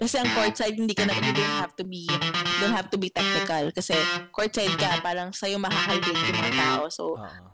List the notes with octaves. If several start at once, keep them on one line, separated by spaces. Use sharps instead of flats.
A2
G2
A2
C3
D3
D3
E3
F3
F3
G3
F3
E3
D3
E3
E3
F3
G3
F3
E3
A2
A2
A#2
C3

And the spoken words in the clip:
Kasi ang courtside, hindi ka naman, you don't have to be, don't have to be technical. Kasi courtside ka, parang sa'yo makaka-relate yung mga tao. So, Oo.